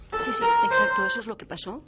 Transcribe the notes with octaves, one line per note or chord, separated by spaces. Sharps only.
A4
A#4
C5